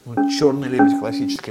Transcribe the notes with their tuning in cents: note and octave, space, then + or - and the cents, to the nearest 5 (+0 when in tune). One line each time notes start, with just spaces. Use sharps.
C#4 +25
C#4 +20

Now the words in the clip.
ну, черный лебедь классический.